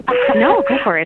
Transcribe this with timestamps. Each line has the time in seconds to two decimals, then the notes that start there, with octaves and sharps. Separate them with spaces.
0.11 B4
0.23 C#5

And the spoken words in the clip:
No, go for it.